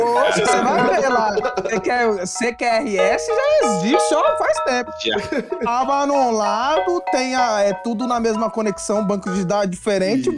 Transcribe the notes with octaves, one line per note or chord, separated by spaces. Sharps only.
D#5 G#5 B5 F#6
F#5 B5 D#6 F#6
F#5 B5 D#6 F#6
F#5 B5 D#6 F#6
F#5 B5 D#6 F#6
F#5 A#5 E6
F#5 A#5 E6
F#5 A#5 E6
F#5 A#5 E6
A#4 D#5 G#5 D#6
A#4 D#5 G#5 D#6
A#4 D#5 G#5 D#6
A#4 D#5 G#5 D#6
D#5 A#5 E6
D#5 A#5 E6
D#5 A#5 E6
D#5 A#5 E6
E5 A#5 E6
E5 A#5 E6
E5 A#5 E6
E5 A#5 E6
C#5 F#5 A#5
C#5 F#5 A#5
C#5 F#5 A#5
C#5 F#5 A#5
E5 B5 E6
E5 B5 E6
E5 B5 E6
E5 B5 E6
A#4 C#5 G#5 D#6 F#6